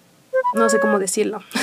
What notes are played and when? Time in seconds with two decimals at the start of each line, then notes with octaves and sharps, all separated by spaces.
0.33 C5
0.44 B5
0.55 C#5